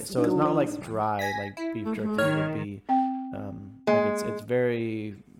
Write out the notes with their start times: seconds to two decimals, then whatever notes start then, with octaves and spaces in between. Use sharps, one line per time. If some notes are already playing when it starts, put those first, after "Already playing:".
0.18 D4 D#4
1.19 G#5 A#6 B6
1.57 E4
2.18 D#3 C#5 F6 G#6
2.89 C4 G5
3.87 G#3 A#3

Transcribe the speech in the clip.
a So it's not like dry like beef jerky Mhm. would be. Um, like it's it's very